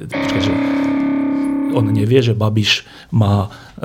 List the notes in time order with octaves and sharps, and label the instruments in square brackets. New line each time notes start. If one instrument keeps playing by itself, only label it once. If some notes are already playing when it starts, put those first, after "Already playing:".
[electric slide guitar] C#4 D#4 C#5 D#5